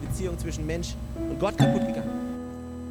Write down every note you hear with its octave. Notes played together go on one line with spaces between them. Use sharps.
C2 A#2
C#3 A3 A#3 C#5 A6